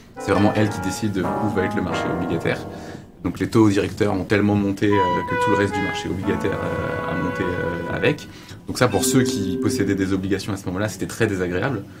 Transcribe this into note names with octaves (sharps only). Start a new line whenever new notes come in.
D3 C4 B4
D4 F4 D#5
B2 F3 A#3
C#3 C#4 A#4
G#2 C#3 F#3 G3
G#3
E2 G2 D#3 A#3 F4 F5
B5
B4
G#4
E2 C#3 A3 C#4 B4 F5
B3 C4 G4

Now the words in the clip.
C'est vraiment elle qui décide où va être le marché obligataire. Donc les taux directeurs ont tellement monté euh, que tout le reste du marché obligataire euh, a monté euh, avec. Donc ça, pour ceux qui possédaient des obligations à ce moment-là, c'était très désagréable,